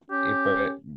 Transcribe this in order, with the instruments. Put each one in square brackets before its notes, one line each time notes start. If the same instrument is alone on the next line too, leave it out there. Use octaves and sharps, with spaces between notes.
[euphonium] C#4 [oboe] G4